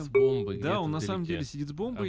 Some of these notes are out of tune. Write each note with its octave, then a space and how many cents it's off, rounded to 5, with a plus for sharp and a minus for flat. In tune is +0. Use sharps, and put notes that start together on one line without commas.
G4 +45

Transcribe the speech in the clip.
с бомбой Да, он на самом деле сидит с А бомбой.